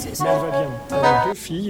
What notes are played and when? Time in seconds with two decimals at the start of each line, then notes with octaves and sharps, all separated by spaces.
0.20 F#4
0.25 C#4 E4
0.51 C#4
0.91 C#4
1.03 B3 D#4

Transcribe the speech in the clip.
Mais elle va bien. Elle a deux filles.